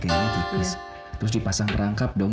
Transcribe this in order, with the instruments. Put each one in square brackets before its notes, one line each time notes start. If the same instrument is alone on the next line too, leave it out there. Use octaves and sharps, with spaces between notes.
[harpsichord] D4 F4 G4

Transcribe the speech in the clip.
kayaknya tikus. Terus dipasang perangkap dong